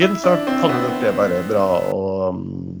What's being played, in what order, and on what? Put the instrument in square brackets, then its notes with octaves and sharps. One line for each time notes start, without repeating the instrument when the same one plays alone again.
[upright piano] E4
D4
C4
B3